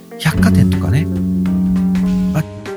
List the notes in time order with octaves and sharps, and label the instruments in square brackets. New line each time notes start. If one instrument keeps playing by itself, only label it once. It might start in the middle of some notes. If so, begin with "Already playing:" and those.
[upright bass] F#2 F#3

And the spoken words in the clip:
百貨店とかね、まあ、